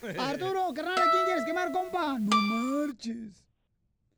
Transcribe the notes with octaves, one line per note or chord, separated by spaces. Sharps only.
E5
D6